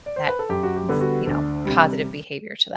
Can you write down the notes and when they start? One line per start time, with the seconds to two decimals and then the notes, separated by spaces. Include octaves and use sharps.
0.06 D5
0.16 C5
0.28 B4
0.39 A4
0.49 F#2 G4
0.63 F#4
0.76 G4
0.89 D3 G3 B3
1.01 F#4
1.26 D2 D4
1.65 C3 G3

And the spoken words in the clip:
that you know positive behavior to Yeah.